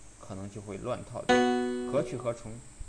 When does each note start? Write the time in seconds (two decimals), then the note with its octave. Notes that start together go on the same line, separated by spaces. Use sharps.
1.29 B3 F#4